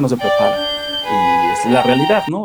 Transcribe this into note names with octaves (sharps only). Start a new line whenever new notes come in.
D5 G5
D4 G6
G#4 B4
G5 A#5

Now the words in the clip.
no se prepara y es la realidad, ¿no?